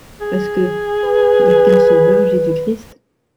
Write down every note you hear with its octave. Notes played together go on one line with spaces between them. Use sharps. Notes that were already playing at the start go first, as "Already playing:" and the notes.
G#4
B4